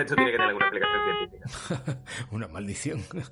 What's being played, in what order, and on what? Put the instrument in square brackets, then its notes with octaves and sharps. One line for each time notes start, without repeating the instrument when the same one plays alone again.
[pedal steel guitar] C4
F#4
G4
G#4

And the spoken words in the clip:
Esto tiene que tener alguna explicación científica. Una maldición.